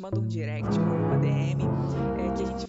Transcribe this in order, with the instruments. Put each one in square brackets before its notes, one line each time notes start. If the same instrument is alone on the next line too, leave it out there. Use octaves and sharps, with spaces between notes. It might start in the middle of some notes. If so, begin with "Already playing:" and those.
[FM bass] A2
[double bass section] C#2 G#2 E3
[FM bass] C#3
[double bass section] F1 F2 A2
C2 A#3